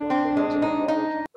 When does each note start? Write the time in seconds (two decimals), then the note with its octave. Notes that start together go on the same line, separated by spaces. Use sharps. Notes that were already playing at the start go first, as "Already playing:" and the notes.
Already playing: D4
0.10 C4
0.37 G#3
0.62 D#4
0.88 D#4